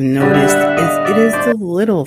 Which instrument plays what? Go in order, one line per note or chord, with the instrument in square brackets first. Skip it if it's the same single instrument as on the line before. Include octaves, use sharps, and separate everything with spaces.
[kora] D3 G3 B3
E5 F#5
E5 F#5
E5 F#5
D#5 F5
D5 E5
C5 D5